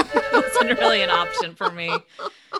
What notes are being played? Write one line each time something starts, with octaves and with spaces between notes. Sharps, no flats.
A4 D5
C#5
C5
D#5
D5
C5